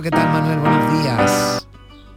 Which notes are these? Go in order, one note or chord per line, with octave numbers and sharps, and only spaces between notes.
A#2 G3 A#3 D#4
A#2 G3 A#3 D#4
B2 G3 B3 D4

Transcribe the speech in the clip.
¿Qué tal, Manuel? Buenos días.